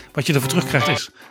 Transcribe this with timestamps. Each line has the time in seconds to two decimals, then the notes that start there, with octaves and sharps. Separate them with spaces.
0.42 C3
0.80 D5 F#5 D6 C#7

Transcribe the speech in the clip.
Wat je ervoor terugkrijgt is